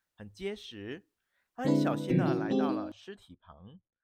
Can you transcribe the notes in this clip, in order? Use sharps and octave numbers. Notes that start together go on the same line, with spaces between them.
D3 G#3 C4 D4 E4 B4
B2 D3 D#3 F3 F#3 C4
C#4 E4 F#4
G#3 C4 G4
D#4